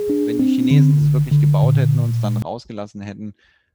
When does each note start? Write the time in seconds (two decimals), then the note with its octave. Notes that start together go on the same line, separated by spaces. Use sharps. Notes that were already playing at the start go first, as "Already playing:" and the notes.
Already playing: G#4
0.10 D4
0.39 C4
0.71 D3
1.01 G1
1.32 D3
1.63 A#2
1.93 A#2
2.24 G#3